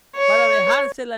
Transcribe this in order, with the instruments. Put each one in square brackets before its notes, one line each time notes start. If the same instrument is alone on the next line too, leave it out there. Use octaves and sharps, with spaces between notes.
[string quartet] C#5